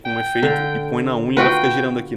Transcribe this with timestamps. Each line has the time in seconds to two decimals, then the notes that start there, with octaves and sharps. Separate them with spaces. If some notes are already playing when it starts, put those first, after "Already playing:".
0.05 G5
0.43 D3
1.37 F4 F#4 B4 G5